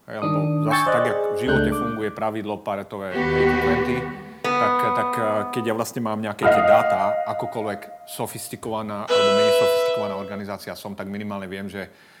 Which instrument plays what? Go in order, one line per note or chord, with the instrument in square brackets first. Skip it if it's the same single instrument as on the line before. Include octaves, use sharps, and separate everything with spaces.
[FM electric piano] D#3 D4 D#6
G5 G#5 C#6 E6 G6 A6
C5 D5 D#5 F#6
G#4
C#2 G#3 A3 D4 F#6 G6
D6
[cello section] D#2 B3 F#4 G4 B4
[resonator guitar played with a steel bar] B3
[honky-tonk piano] D#5 F5 F#5 D#6 F6
[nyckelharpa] B4 E5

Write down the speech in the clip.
Hej, lebo zase tak, jak v živote funguje pravidlo paretové 80-20, mm-hmm. Tak, tak eh, keď ja vlastne mám nejaké tie dáta, akokoľvek sofistikovaná alebo menej sofistikovaná organizácia som, tak minimálne viem, že